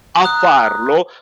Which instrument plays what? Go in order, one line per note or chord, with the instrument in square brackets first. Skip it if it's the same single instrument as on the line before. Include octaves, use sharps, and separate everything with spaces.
[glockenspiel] A#5 D#6 F#6